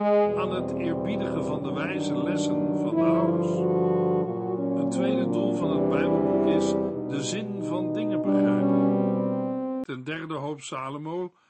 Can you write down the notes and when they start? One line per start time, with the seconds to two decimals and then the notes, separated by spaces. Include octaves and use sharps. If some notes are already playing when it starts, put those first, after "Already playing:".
Already playing: G#3
0.26 E2 B2 G3
0.59 C4
1.59 G2 D#3 F#3 C#4
1.92 D4
2.92 G2 D3 F3 E4
3.25 F4
3.58 F#4
4.25 A#2 F#3 F#4
4.59 C#4
4.92 C4
5.25 D4
5.59 E2 C3 E3 G3
6.92 B2 G3 D#4
7.58 D#4
8.25 B2 G3 D4
8.59 C#4
8.92 C4